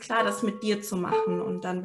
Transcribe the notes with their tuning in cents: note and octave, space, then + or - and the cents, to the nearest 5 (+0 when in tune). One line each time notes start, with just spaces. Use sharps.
B4 +0 C#6 +0
A4 +5 A5 +0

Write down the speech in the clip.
klar, das mit dir zu machen und dann